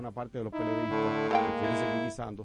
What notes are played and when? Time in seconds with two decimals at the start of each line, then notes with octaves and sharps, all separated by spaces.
0.54 D#4 E4
0.89 A2 D3
1.31 G#3 A#3 A4 F5 G5
1.63 E4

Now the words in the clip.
una parte de los PLDistas que quieren seguir guisando